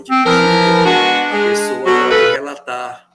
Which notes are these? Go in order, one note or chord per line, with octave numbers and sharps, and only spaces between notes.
C4
E3 F3 A#4
G#3 B3 D4 F#4
G#3
B2 D3 F#3 F#4
G#3 F4 A4 B4